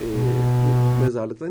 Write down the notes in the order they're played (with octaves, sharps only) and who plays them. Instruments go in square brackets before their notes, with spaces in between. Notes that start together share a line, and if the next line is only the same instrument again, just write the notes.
[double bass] B2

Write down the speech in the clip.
e, bu mezarlıkların